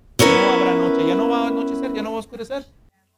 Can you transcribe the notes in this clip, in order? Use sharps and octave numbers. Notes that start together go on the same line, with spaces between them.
B3 C#4 E4 A#4 B4